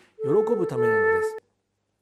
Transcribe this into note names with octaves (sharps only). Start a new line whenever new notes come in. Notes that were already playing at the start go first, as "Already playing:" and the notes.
A4
A4